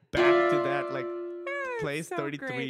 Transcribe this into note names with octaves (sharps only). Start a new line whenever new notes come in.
F4 D5 E5